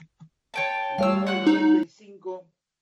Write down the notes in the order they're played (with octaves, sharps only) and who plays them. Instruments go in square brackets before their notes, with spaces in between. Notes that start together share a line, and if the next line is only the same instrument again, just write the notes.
[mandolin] C#5 G5 A5
[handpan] G3 A3 C#5 [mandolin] F5 E6
[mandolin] F#5 F#6
[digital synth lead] D#4